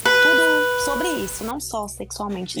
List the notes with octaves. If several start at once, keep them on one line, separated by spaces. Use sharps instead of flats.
B4